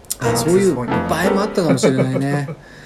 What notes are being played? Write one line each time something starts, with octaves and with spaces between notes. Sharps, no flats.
B1 E3 A#3 A#4
F2 E3 A3
G#3 B3 C#4 G4 A4 A#4